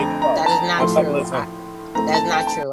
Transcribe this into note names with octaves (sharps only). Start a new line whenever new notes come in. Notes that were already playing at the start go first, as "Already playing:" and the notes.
Already playing: F2 D3 A3 C4 A5 A#5
A#5
A5
A#5
A2 F3 A3 C6
A2 A3 C4 A#5
A5
G5
A5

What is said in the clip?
it across that is not true. I. That's not true.